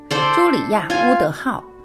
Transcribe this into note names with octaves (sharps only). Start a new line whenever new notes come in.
A4 C5 D5
F4 G#5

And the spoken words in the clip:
茱莉亚·乌德号、